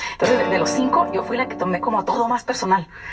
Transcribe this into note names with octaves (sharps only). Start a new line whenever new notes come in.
G2 F#3 A#3 D4 F#4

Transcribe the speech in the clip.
Entonces, de los cinco, yo fui la que tomé como todo más personal.